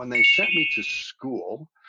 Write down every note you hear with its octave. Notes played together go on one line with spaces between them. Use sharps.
C#7
F7
E7
D#7